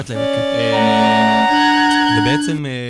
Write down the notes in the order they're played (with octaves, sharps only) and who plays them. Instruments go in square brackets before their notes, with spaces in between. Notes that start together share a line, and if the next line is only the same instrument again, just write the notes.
[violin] C#4 D5
[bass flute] A3 [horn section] F#5 A#5
[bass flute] D4 [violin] F#6 G#6